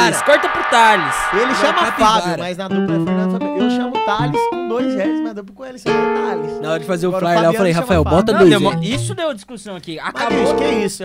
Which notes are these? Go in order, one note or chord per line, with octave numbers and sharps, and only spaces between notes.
F#2 D#3 F#3 G#3 D4
G3
E3
F#3
D4
B3
A4
D3
A#4
F4
C4
D#4
A#3 G#4 A4
E2
A3
F4
E3
A#2
B4 D5
C2 A3 A#3
G#4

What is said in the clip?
Thales, corta pro Thales. Ele, Ele é o chama capivara. Fábio, mas na dupla é Fernando Fabiano. Eu chamo Thales com dois L's, mas dupla com ele chama é Thales. Na hora de fazer o Agora o flyer lá, eu falei, Rafael, Fábio. bota Não, dois. Isso deu discussão aqui. Mas, Acabou. bicho, que isso?